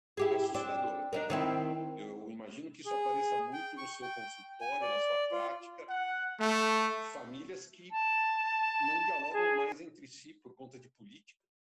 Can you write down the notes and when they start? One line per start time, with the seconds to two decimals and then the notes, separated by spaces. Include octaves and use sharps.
0.17 E4 G4 G#4
0.54 C4 D4
1.13 D4 D#4 A#4
1.30 D#3 C4 E4
2.86 G#4
3.53 G5
3.78 C#6
4.02 G5
4.61 G#5
4.81 D5
5.32 F4
5.90 F#5
6.39 A3
7.91 A5
9.33 G#4